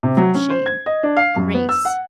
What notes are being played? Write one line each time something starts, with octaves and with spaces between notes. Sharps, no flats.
C3
F#3
C#4
C5
G#6
D#5
D4
F5
F#2
B3
E6
F#5